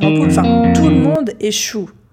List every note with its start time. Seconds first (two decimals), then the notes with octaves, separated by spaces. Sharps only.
0.03 D#3
0.23 F2
0.44 A#3
0.64 F2
0.84 D#3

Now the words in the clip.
l'ampoule. Enfin, tout le monde échoue.